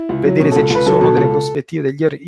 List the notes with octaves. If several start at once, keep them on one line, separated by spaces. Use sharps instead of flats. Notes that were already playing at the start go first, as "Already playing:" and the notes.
Already playing: E4
C#2
F#3
B2 C#4
A4
C#2
A4
C#2 B4
F#3 A4
B2
C#2